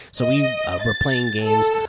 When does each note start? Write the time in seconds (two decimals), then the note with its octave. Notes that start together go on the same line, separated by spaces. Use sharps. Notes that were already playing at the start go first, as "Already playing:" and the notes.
0.19 D#5
0.82 A6
1.43 A4